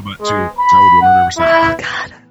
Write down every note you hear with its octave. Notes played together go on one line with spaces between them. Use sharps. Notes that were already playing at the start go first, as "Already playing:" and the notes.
G#3
B5
F#5
E4